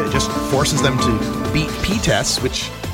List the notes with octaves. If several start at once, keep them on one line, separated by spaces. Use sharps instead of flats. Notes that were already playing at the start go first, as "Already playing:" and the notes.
Already playing: G2 D3 A3 D6 E6
A3 C6
D4
B2
B2 C6
A3 D6
D4
A3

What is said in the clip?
It just forces them to beat pee tests, which